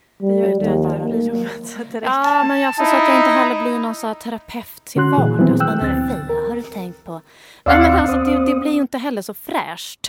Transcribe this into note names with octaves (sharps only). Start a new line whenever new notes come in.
G3
D#2
A#3
A5
D#4 E4
D3 C#4 F#4 C6 F#6
A#2 E3 G#4
D#3 E3 F#3 G3 B3 C4
G5 E6 F#6
D2 C4 A6
A#4
D#2 C4 D5 F5 F#5 C6 E6
C5 D#6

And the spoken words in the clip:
Det gör du Utan i bara lyssna. så att det räcker. Ja, men alltså, så att jag inte heller blir någon så terapeut till vardags. Men Nej. Fia, har du tänkt på? Nej men alltså det, det blir ju inte heller så fräscht.